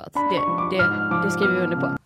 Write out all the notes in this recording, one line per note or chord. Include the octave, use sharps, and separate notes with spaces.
D4 B5
C#6
F3
D6
G#2 F6
F3 D6
B3 F6
C#3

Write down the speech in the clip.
Att det, det, det skriver vi under på.